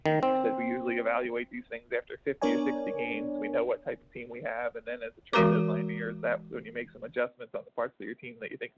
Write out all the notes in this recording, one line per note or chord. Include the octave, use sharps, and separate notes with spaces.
D#3
C4
B3 D4 A#4 C#5 D5 G#5
E3 G#3 F#4 A#4 A#5 D6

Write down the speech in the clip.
He said we usually evaluate these things after 50 or 60 games. We know what type of team we have, and then as the trade deadline nears, that's when you make some adjustments on the parts of your team that you think